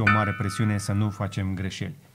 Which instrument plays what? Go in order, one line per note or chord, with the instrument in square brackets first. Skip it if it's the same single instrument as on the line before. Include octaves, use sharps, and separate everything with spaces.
[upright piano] D#6 E6 F#6 A6 C#7 D7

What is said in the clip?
o mare presiune să nu facem greșeli.